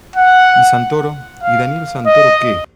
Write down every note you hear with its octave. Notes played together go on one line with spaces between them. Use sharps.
F#5
F5
D#5